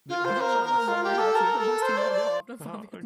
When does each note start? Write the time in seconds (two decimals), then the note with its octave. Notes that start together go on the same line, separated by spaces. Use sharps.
0.09 F4
0.25 C5
0.40 A#4
0.64 A#4
0.88 F4
1.04 G4
1.18 A4
1.35 A#4
1.58 A4
1.82 C5
1.97 D5
2.13 D5